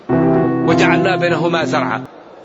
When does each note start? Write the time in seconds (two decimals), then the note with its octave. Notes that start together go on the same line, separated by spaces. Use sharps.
0.09 C3 E3 F#4
0.22 G4
0.34 F#4
0.40 C3 E3
0.64 F#4
0.70 C3 E3 F4
1.00 C3 E3
1.30 C3 F3 E4
1.41 F4
1.61 C3 F3
1.90 C3